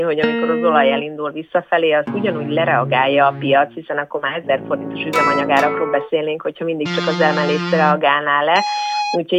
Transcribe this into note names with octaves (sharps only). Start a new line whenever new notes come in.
A#3
A#2 C#3
A1 F#3 C#4
B3 E5
A3 B3
F3
G#5